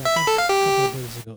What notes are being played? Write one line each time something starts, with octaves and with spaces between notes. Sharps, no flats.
E5
B5
A4
F5
G4